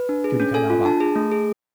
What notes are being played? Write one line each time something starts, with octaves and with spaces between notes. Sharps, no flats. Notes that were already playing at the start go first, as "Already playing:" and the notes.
Already playing: B4
D4
G#4
C#4
A4 G#5
F4
D4 A5
G#4
A3
G#4